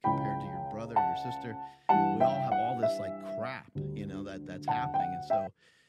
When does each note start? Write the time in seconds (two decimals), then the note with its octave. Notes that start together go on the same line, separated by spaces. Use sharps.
0.04 C#2 C#3 E3 G5 B5
0.96 F#5 A5
1.89 G2 E3 G3 F#5 A5
2.20 E5 G5
2.52 F#5
2.83 E5
3.75 D2 D3 G3 D4
4.68 F#5 A5
4.94 G5
5.00 F#5
5.30 E5 G5